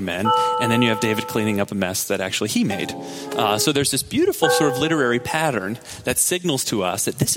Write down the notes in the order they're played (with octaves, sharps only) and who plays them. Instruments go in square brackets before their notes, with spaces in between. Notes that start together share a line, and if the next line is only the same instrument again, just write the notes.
[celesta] B4 A5 D#6 E6 F#6 F#7
[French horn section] F2 C#3 F3 [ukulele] G5
[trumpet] G#4
[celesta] B4 G5 G#5 C#6 F#6 G6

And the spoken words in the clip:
men, and then you have David cleaning up a mess that actually he made. Uh, so there's this beautiful sort of literary pattern that signals to us that this